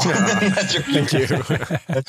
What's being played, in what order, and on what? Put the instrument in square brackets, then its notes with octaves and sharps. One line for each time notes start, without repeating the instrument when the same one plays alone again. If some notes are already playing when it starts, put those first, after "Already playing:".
[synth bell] G6 G#6 F7
[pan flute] C#4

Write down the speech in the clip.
that you're thank you